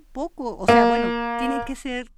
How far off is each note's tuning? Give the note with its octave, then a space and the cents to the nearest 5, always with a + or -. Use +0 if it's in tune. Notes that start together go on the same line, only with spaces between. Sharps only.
A#3 +15